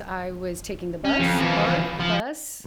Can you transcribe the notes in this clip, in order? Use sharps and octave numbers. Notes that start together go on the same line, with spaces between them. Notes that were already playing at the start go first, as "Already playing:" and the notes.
C#4
F2
E3 F3
F3